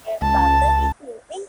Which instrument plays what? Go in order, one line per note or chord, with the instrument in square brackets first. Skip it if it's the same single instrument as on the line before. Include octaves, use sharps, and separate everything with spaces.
[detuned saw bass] C#2 [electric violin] A5